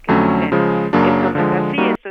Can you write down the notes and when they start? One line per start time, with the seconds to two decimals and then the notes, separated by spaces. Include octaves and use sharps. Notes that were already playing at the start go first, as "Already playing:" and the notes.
0.08 F2 D3 F#3 A3 C#4
0.52 C#3 F3 G#3
0.93 F#2 C#3 F#3 A#3 D4
1.35 D3 F3 G#3
1.78 G3 A#3 D#4 F#4